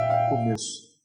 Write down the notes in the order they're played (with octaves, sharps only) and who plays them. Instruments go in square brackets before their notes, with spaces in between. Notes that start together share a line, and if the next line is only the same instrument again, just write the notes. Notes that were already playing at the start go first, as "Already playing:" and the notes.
Already playing: [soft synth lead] A#2 [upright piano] E5 F5 G5
[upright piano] F5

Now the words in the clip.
começo.